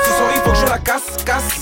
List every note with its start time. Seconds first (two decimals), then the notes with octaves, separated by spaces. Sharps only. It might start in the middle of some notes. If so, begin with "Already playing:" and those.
Already playing: C#5
0.10 F4
0.46 G#3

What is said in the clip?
Ce soir il faut que je la casse, casse.